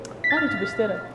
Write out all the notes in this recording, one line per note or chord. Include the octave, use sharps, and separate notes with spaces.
B6
A6
F6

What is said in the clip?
Para de besteira.